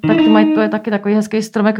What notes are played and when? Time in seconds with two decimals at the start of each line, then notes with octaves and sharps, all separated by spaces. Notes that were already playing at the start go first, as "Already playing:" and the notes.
0.04 D#3
0.11 E4
0.18 D#4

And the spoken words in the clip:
Tak ty mají, to je taky takový hezký stromek.